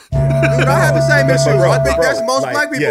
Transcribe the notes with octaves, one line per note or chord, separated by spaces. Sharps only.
C#2 A#3 E5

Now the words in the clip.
yeah, Dude, I have the same But- but issue. bro, I think but that's most like, black people. Yeah,